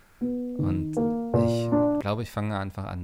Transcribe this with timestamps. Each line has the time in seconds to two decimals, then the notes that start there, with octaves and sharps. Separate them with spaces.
0.21 B3
0.59 D#3
0.97 A#3
1.34 A#2
1.72 D4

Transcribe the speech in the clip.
Und ich glaube, ich fange einfach an.